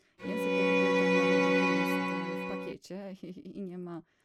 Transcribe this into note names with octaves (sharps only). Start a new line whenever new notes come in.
F#3 C#4 B4